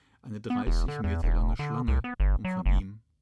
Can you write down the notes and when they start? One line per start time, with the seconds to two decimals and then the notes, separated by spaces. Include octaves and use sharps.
0.50 B3
0.67 E1
0.88 D3
1.04 E2
1.23 E1
1.59 D3
1.88 C2
2.04 B3
2.20 G1
2.45 F#3
2.66 F#1